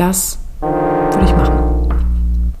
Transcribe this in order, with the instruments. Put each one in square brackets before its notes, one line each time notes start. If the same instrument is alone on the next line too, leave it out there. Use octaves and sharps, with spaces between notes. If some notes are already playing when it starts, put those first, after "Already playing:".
[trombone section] D3 D#3 F3
[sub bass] A#1